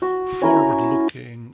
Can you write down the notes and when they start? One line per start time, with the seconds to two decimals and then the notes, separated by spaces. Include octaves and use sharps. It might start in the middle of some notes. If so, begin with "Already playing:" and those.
0.02 F#4
0.42 C#4 E4 A#4